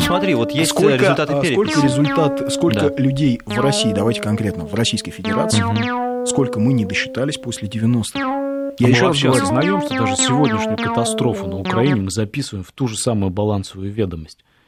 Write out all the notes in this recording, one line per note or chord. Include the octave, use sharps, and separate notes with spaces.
D4
D#4
D4
C#4
G#3
A3
G#3
A#3
A3
G#3
A3
A3
A#3
A#3
B3
A#3
B3
C4
C#4
C4
C#4
C#4
D#4
D4
C4
C4
B3
C4
A#3
A3
A#3
A3
G3
F#3
F#3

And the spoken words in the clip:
Ну смотри, вот есть сколько, результаты переписи. Сколько, результат, сколько да. людей в России, давайте конкретно, в Российской Федерации, угу. сколько мы не досчитались после 90-х. Я а еще вообще говорю. осознаем, что даже сегодняшнюю катастрофу на Украине мы записываем в ту же самую балансовую ведомость.